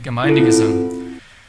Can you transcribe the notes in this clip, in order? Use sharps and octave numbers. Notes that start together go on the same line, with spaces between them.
E4
A4
F4
C4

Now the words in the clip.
Gemeindegesang.